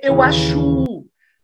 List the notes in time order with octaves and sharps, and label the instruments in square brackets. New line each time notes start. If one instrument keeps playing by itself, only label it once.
[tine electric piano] D#2 C#3 E3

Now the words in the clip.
eu acho